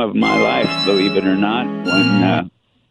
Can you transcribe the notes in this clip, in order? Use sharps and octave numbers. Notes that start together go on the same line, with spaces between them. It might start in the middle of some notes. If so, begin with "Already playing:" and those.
E3 G3 C#4 C6
E6
E3 G#3 C#4
A#2 F3 A#3 C#4 F6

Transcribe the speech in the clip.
of my life, believe it or not, when uh,